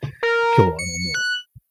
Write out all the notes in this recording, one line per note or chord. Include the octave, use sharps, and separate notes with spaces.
A#4
C#7
F#6